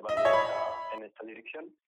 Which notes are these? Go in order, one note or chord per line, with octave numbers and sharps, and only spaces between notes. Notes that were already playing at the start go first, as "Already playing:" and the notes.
D#5
E5
C#5
B5